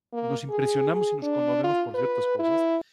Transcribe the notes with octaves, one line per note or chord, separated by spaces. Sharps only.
A#3
G#4
G#4
D4
F4
B4
E4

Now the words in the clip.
nos impresionamos y nos conmovemos por ciertas cosas,